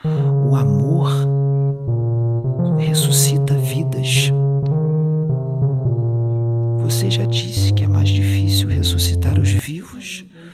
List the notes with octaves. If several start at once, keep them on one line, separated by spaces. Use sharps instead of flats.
D#3
C#3
A#2
C3
F3
D#3
D#3
C#3
C#3
C3
C#3
C#3
D#3
C3
C#3
C3
A#2
G2
G#2
G2
F2
G2